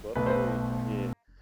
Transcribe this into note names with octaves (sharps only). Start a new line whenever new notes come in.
B1 B2 A3 B4
C5
B4